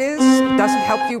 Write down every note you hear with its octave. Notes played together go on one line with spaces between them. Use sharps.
C4
G#5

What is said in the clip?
is? It doesn't help you